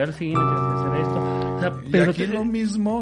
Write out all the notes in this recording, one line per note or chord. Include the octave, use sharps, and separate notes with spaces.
F#2 C3 D6 E6